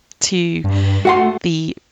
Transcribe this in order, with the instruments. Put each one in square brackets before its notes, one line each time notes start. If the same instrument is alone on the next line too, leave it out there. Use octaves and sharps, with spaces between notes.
[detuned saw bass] G2
[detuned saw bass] A3 [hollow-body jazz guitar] F#4 F#5 C6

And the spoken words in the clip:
to the